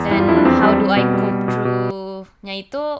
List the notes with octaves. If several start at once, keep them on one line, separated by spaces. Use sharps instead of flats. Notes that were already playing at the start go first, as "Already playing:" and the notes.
Already playing: E2
G3 E4
F4
F2 E4
D4
E2 C4
G3
G3
B2
G3
B2
B2
B2